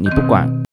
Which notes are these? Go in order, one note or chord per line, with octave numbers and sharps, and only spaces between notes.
D#3
C4
B2